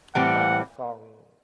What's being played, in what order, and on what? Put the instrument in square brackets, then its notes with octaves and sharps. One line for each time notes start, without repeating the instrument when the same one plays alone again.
[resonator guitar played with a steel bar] A2 E3 G3 C4 [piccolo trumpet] F#5